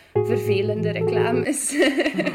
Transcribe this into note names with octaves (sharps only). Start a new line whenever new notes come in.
A2 F#4 G#4
A2
E3
A4
A2 F#4 G#4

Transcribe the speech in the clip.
vervelende reclames.